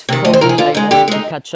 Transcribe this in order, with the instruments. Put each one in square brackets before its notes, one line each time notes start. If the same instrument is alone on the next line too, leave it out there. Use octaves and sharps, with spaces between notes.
[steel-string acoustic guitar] C3 D#3
D2 D#5
C5
C3 D#3 A#4
G#4
D3 F4
G#3 D#4
D3 G4
G#3 D#4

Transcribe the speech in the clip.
foggy. I wanted to catch